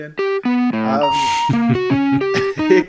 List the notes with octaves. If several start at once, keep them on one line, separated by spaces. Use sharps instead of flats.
G4
B3
A2
A#5
A#3
F#4
C#4
G4
D#4